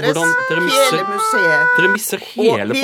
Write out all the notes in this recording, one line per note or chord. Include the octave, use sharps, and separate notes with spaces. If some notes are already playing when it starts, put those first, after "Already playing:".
B4
C5
B4
A4
G4
A4
B4